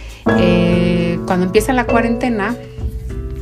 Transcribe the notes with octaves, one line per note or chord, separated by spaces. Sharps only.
A2 A3 A#4 G#6
B3 C#5 E7